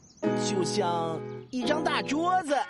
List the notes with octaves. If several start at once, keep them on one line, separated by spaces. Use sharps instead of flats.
B2 G#3 D#4
A#2 F3 B3 F4 G#4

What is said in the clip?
就像一张大桌子。